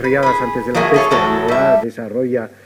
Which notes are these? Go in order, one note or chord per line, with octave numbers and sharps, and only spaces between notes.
B4
G#4 B4
F3 F#3 A3 A#3 G#4
G#4 A4 C#5
E2 A2 F#3 A4
G3 E5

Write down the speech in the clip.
riadas antes de la peste, la humedad desarrolla